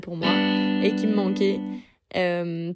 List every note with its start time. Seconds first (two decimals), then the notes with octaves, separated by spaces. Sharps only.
0.23 G3 B3 D4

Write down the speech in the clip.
pour moi et qui me manquait. Euh,